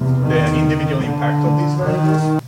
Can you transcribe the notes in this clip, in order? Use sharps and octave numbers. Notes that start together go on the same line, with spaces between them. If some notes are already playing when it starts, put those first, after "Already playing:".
Already playing: E2 C3
D#3
D3
D#3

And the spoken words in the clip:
the individual impact of these variables.